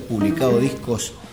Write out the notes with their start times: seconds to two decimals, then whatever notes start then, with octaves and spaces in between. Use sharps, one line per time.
0.21 D#4
0.31 E3
0.40 G4
0.50 G#3